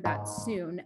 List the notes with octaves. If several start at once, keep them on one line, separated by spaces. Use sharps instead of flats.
G#2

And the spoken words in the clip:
that soon.